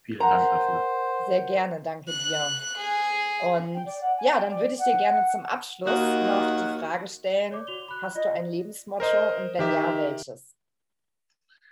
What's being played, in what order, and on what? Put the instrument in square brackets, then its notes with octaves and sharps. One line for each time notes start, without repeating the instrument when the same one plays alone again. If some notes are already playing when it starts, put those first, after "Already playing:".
[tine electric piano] A#4 F#5 [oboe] C5 [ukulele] A#5
[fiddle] F#6
G#4
[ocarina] G5
D5
F#5
G#5
G5
D5
[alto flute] F#5
[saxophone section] D#2 D#3 A#3 F#4
[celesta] C#5 D5 D6
F#4 F7 G7
B5 F#6
[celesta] F4 D5 [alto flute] D#5
[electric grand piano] A#4 C5 D#5
D#3 G4 E5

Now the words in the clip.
Vielen Dank dafür. Sehr gerne, danke dir. Und ja, dann würde ich dir gerne zum Abschluss noch die Frage stellen, Hast du ein Lebensmotto und wenn ja, welches?